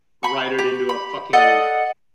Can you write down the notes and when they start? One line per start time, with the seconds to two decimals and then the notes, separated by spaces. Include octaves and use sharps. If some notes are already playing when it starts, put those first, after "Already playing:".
0.23 B5 C#6
0.58 G4
0.89 B5
1.33 A4 D5 D#5 F#5